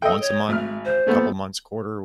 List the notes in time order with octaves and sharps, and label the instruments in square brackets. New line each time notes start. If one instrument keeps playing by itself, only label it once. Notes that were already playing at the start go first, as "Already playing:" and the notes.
[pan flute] A4 [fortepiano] D#5 G5
[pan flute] C#5
[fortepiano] G#1 F6 [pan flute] A3
[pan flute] C5
[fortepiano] A#2 A3 B3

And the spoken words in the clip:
Once a month, every couple months, quarter?